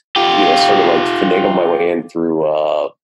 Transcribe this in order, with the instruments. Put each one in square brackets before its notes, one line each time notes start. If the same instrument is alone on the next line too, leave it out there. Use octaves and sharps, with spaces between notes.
[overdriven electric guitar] F4 G4